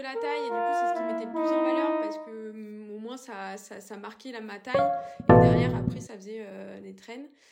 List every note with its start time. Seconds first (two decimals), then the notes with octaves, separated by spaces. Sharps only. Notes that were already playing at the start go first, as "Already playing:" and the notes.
0.15 A#4
0.51 F4
0.95 A#3 E4
1.33 D#4 E4
4.74 C#5 F5
5.29 A1 B2 F4 A4 D5 A5